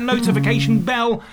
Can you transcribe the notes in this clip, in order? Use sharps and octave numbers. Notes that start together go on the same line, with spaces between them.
G#3
A#3
F#3
C#3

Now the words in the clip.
notification bell.